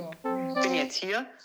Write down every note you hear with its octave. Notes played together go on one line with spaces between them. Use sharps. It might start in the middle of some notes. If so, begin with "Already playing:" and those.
C4 A4
C4 D5